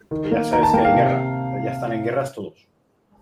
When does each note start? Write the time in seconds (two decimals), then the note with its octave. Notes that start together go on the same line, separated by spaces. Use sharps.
0.11 D#3
0.32 A#3
0.53 D#3 A#5
0.63 A5
0.74 A#3 G5
0.85 F5
0.95 C3